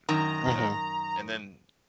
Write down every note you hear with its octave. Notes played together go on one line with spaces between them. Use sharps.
F#2 D#3 A#5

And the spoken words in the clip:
Uh, mm-hmm. and then